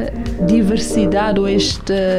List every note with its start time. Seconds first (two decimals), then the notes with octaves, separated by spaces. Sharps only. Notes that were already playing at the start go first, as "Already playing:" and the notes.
0.12 A#3
0.37 D#4 A#4 D5
0.63 A#3
0.89 D#4 A#4 D5
1.14 G3
1.40 C4 D#4 G4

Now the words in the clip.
diversidade ou este